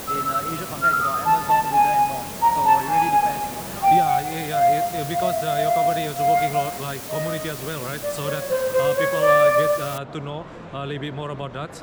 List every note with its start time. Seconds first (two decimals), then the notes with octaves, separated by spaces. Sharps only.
0.08 E6
0.82 F6
0.92 E6
1.01 D#6
1.25 A5
1.48 A5
1.72 G#5
2.41 A#5
2.65 A5
2.88 G#5
3.82 G5
4.05 F#5
4.52 F5
5.13 F5
5.22 E5
5.45 F5
5.56 E5
5.66 F5
6.15 F5
7.09 D#5
8.02 D5
8.25 C#5
8.49 C5
8.73 C5
8.95 C#5
9.19 D5